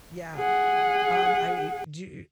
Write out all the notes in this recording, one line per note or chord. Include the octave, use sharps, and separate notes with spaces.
G#4 F#5